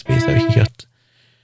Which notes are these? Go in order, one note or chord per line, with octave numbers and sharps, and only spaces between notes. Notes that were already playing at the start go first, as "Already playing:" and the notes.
E4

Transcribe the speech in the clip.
spiser jeg jo ikke kjøtt,